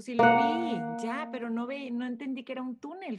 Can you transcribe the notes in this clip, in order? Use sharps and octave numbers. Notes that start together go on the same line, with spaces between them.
A#3 F#5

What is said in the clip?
sí lo vi, ya, pero no, ve, no entendí que era un túnel,